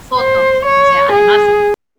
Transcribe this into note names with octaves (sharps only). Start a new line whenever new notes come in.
C5
C#5
G#4